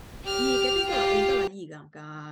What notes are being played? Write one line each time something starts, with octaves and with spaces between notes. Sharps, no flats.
G4 F6
F4 G4